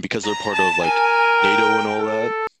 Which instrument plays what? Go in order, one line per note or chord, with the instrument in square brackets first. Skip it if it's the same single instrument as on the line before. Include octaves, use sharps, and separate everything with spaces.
[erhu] A#5
A5
[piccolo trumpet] A#4 [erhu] G#5
[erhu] G5
[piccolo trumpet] A4